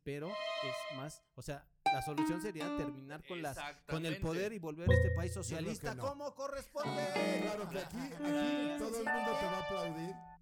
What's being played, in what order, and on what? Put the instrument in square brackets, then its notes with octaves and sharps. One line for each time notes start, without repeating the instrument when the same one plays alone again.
[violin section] D#5 E5 C6
[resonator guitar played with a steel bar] G5
D#4
D4
[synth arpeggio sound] F2 A#2 B4 C5 A#6
[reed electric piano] C#3 A3 B5 [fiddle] F#4
[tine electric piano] F#3 G#3 [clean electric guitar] D#4 F4 G#4 [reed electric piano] A#4 D5 [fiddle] D#5
[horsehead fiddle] D4
[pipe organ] D5 [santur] D#5 F#5 A5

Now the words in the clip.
pero es más, o sea, la solución sería terminar con las con el poder y volver este país socialista no. como corresponde. Claro que aquí, aquí ¿Quieres todo el mundo te va a aplaudir.